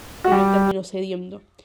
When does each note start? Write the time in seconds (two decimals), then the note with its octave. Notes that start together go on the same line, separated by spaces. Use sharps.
0.24 F#4
0.31 G3 G4